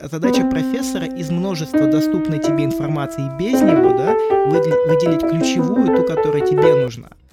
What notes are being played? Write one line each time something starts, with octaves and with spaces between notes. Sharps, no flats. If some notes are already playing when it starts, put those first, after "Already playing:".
B3
C4
D#4
E4
C4
D#4
E4
F#4
G4
A4
G4
B4
B4
B4
E4
E4
C4
B3
C4
A4
B4
A4
F#4
A4
B4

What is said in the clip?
задача профессора из множества доступной тебе информации без него, да, выделить ключевую, ту, которая тебе нужна.